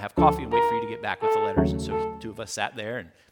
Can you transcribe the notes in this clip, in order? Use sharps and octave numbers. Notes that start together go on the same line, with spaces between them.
D2 D3 F3 A4
A#4
A4
D#2 C#3 F#3 A3
A4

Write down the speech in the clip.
have coffee and wait for you to get back with the letters. And so two of us sat there and